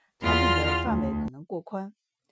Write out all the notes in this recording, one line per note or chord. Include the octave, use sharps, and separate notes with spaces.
E2 B3 F4 C6 F6
D2